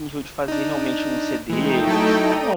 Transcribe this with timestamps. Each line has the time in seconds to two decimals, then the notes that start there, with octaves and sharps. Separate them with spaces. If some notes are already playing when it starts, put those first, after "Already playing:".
0.48 D4 D#4
1.50 E3 G#3 A3 D#4 G5
1.88 F#3 E4 A4
2.19 D5 A#5 D#7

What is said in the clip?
nível de fazer realmente um CD. O CI não,